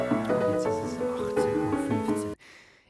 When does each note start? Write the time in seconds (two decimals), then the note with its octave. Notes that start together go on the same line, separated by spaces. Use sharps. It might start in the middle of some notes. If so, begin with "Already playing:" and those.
Already playing: B1 C#5 E5
0.11 A2
0.29 F#3 B4 D#5
0.40 B4 D#5
0.47 D#3
0.53 B4 D#5
0.65 F#1 A4 C#5
0.83 E2
1.00 B3
1.19 G#3
1.36 D#2 G#4 B4
1.54 D#3
1.72 C#4
1.91 A3
2.08 G#2